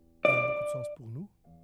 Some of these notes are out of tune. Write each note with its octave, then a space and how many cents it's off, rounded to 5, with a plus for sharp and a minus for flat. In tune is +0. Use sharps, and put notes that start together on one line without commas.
D5 +15